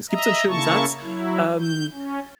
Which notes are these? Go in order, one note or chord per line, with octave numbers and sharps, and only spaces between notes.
D#5 E5 A#5
C#3 A#3 E4 A5 C#6
F#3 E4
G6
C#4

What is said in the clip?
Es gibt so einen schönen Satz, ähm,